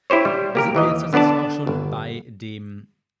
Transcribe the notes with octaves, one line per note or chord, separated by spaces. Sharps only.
E4 G4 C5 C#5
G3
A#3 G4 A#4
D#2 E3 D#5
D3 B3 D4 D5 A5
G1